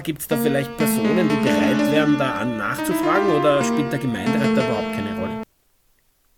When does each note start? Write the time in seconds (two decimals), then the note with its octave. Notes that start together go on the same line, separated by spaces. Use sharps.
0.31 A#3
0.80 A3
1.05 G#3
1.30 A3
1.47 D4
1.63 C#4
1.79 D4
2.79 D#4
2.91 E4
3.03 F4
3.15 G4
3.28 F4
3.61 A#3
4.26 A3
4.44 A3
4.60 A3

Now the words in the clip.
Gibt es da vielleicht Personen, die bereit wären, da an nachzufragen oder spielt der Gemeinderat da überhaupt keine Rolle?